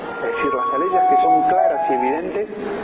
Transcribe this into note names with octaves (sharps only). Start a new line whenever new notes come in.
A#4
C#6
C#6
F#5
E5
G#5
A5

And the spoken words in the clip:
Es decir, las aleyas que son claras y evidentes